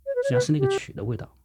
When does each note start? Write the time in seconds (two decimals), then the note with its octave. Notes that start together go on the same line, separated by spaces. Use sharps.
0.06 C#5
0.15 B4
0.24 C#5
0.32 B4
0.59 G4